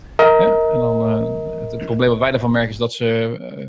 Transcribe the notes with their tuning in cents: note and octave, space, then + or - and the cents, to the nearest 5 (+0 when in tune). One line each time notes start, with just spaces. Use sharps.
A#4 +0 D#5 +35